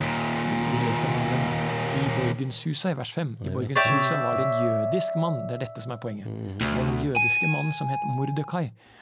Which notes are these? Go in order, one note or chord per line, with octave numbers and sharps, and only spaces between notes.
D#2 A#2
C#5 D5 E5 G5
D2
G#5